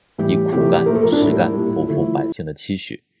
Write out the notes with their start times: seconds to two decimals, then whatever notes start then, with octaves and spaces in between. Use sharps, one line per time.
0.18 A2 E3 G3 G4
0.53 C3 E3 A3 G4
0.86 A#2 F3 A3 A#4
0.95 A4
1.03 A#4
1.12 D4
1.20 A2 G3 E4
1.54 A#2 G3
1.88 D3 F3 A3 E4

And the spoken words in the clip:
以苦干实干不负百姓的期许，